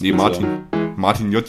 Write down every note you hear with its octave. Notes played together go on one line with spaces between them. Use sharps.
D#3 F#3
D#3 F#3
E3 G#3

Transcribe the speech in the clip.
Nee, bitte. Martin. Martin J.